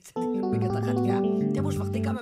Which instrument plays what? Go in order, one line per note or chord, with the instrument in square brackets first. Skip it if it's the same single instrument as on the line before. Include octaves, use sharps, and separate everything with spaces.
[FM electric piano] B3 A4
G3
F#4
A2
F#4
A2 G4
B3 G4
F#4
G3 G4
A3
D3
G2
G2
A3